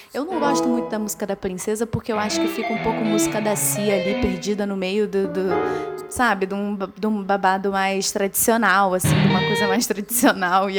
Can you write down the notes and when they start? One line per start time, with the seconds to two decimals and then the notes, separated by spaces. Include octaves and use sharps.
0.30 A3 A#3 B4
0.44 E3 G#5 B5 D#6
2.15 G2
2.30 E4
2.45 G4
2.63 F5
2.76 E2
3.05 E4
3.23 D3
3.37 D3
3.56 C#3
3.76 D#5
3.90 C5
4.10 B3
5.24 D4
5.49 D#2 F#4 G#4 A4 D#5 F5
9.05 D#3 G3
9.30 A#4